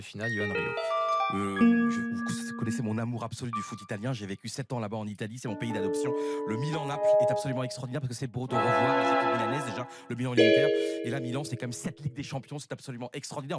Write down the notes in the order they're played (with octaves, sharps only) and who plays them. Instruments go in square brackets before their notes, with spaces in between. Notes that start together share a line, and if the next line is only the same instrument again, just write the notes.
[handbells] A#6
G#4
A#4
E5
D6
D6
G5
[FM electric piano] A#3 D6 G#6
D6
[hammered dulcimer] D4
A4
B5
G#4
D#5
[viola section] C#4 F4 B4 E5 G#5 A5
[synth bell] E4 G#4 A#4 C#5 D#5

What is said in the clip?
finale, Johan Rio? Euh, je- vous connaissez mon amour absolu du foot italien. J'ai vécu 7 ans là-bas en Italie, c'est mon pays d'adoption. Le Milan-Naples est absolument extraordinaire parce que c'est beau de revoir les équipes milanaises déjà, le Milan et l'Inter. Et là, Milan, c'est quand même 7 Ligues des Champions, c'est absolument extraordinaire.